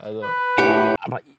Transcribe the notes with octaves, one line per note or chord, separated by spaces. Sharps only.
B4
A2 G4 F#5